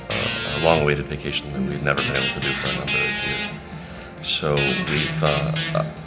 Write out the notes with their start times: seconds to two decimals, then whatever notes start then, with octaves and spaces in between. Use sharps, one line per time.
0.11 G#2
0.21 A#2
1.98 B2
2.16 G#3
2.21 A#3
2.43 G#3
2.66 F#3
2.88 G#3
4.58 G#3
4.67 F#3
4.97 E3
5.27 D#3
5.56 E3